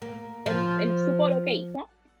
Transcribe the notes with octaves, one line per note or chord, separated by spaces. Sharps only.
A#3
F3